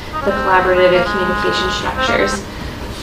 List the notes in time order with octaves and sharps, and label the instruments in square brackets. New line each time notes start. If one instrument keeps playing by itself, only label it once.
[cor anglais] D#4
C#4
C4
G#3
A#3
G#3
C4
A#3
C4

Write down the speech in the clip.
the collaborative and communication structures